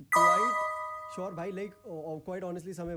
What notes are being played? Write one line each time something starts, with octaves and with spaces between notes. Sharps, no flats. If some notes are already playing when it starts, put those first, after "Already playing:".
D#5 B5 D6 D#6 B6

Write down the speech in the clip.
quite sure भाई लाइक क्वाइट ऑनेस्टली समय